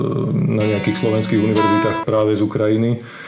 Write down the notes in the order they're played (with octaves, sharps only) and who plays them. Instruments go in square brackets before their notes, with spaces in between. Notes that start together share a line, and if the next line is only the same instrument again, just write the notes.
[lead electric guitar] F#3 C#5
[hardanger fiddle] E4